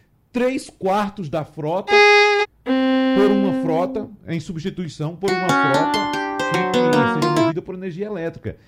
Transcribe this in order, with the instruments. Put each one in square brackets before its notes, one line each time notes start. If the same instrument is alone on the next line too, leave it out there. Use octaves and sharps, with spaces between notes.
[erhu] G#4
[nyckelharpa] C4
[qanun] F#4
C#4
D4
C6
G4
C5
F#3
B3
A#3
F4
E4